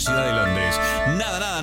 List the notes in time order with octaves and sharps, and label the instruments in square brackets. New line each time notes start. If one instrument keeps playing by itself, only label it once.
[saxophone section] A3 D4 E5 [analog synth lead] F6
[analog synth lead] A6